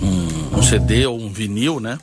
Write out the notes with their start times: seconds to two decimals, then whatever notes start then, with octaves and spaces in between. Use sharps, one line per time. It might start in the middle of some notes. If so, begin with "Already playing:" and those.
Already playing: E1 E2 C#3
0.53 C#2 B2 E3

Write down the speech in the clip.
um, um CD ou um vinil, né?